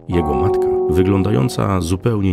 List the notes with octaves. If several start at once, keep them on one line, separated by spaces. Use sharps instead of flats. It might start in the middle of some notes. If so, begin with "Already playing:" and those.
C3 F#3 A#3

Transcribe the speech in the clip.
Jego matka, wyglądająca zupełnie